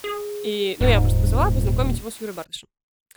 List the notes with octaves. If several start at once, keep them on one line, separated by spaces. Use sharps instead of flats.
G#4
D#1 G#2